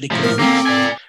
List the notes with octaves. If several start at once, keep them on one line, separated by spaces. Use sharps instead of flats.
A2 F3
A#4
A#3 C4 C#4 A4 D6
D5 G#5